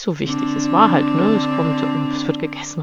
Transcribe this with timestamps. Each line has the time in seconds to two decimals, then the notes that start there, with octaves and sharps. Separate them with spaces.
0.24 D3 C4 D4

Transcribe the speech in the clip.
so wichtig. Es war halt, ne, es kommt, es wird gegessen,